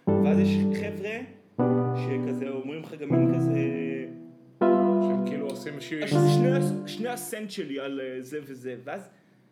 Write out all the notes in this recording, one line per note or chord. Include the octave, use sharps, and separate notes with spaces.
G2 E3 G3 D4 A4
B2 B3 D4 G4
C3 E3 B3 E4
G3 B3 F4 B4 E5
D3 G3 D4 F4